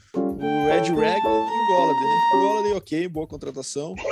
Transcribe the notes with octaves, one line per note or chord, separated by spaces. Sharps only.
G3 C#4 F4 A4
A3 G5
E4 A4 C#5
A3 A5
E4 A4 C#5
A3 A#5
C#4 G4 C#5
A3 A#5
C#4 G4 C#5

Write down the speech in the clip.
o Red Ragland e o Golladay, né? Golladay, ok, boa contratação,